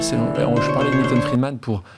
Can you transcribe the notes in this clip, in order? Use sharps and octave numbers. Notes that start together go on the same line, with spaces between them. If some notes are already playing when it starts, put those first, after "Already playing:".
Already playing: E3 A3 A4
D3
D3
B2 C5
C#5
B2 C5
C#5
D3 C5
C#5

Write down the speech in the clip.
Je parlais de Milton Friedman pour